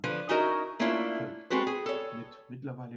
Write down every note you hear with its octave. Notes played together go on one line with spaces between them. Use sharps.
D3 F3 B4
C#4 D#4 E4 F#4 A#4 D#5
A3 A#3 C#4 D4 E4 F4
G#3 C4 F#4 A4 B4
G#4
A4 C#5